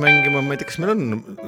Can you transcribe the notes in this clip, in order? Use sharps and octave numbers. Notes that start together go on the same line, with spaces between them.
G5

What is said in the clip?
mängima, ma ei tea, kas meil on,